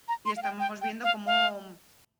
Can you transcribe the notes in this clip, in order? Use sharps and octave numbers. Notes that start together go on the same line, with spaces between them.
A#5
C6
F5
G5
G5
G5
F5
F5